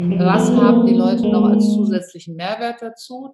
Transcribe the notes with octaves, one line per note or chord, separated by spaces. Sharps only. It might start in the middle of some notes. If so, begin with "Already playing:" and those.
Already playing: F3
F3 G3
A3 B3
A#3 C4
G#3 A#3